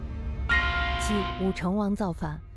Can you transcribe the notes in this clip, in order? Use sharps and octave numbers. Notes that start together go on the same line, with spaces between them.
B2 F4 F6 A#6 C7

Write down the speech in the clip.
七武成王造反，